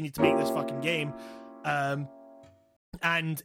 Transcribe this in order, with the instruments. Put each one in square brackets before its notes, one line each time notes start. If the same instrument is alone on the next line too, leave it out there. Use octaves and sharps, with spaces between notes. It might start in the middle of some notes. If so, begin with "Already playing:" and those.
[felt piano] A#3 C#4 E4 F4 G4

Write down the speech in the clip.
need to make this fucking game. Um and